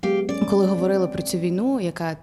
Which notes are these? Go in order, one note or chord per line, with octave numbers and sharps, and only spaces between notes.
F#3 G#3 B3 G4 F5
C#4 D5
C4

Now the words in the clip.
коли говорили про цю війну, яка